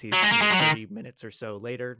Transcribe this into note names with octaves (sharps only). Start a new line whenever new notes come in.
F#3
G#3
A#3
G#3
F#3
D#3